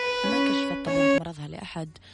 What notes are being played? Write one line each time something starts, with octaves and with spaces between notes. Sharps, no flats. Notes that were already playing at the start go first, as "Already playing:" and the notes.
Already playing: B4
C#4
C#4 C#5